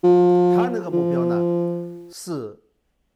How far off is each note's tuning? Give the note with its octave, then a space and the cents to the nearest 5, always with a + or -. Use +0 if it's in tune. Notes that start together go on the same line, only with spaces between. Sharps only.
F3 +30
F3 -20